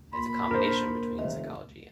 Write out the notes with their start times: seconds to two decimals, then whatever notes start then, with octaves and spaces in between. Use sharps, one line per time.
0.13 A#2 B5 C6
0.51 D4 A#4 C5
1.18 F1 D#3 D#5 E5